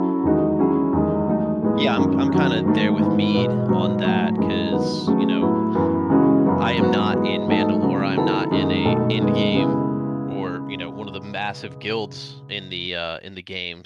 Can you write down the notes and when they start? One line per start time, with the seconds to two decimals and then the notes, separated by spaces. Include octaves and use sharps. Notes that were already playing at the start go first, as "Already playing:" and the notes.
Already playing: F#3 C#4 E4 A4
0.24 E2 D#3 G#3 D#4 F#4
0.59 F#3 C#4 E4 G#4
0.93 E2 D#3 G#3
1.28 F#3 A3 D#4
1.62 A2 E3 G#3 B3
1.97 F#2 D#3 F#3 C#4
2.31 F#2 D#3 F#3
2.65 G#2 D#3 A3
2.99 G#2 E3 B3
3.34 B2 G#3 B3
3.69 G#2 F#3 B3 D#4
4.03 A2 F#3 A3
4.38 F#2 E3 G#3
4.72 D#3 F#3 B3
5.07 F#3 A3 C#4 G#4
5.41 A2 F#3 B3 E4
5.75 F#2 E3 B3
6.10 C#3 E3 G#3 C#4 F#4
6.45 F#2 C#3 F#3 B3 E4
6.78 G#2 F#3 B3 F#4
7.13 E3 G#3 B3
7.48 G#2 F#3 A3 D#4 A4
7.82 C#3 F#3 B3
8.17 D#3 F#3 B3 E4 A4
8.51 F#2 D#3 G#3 D#4
8.85 B2 A3 D#4 A4
9.20 F#2 D#3 G#3 B3
9.54 C#3 G#3 B3 E4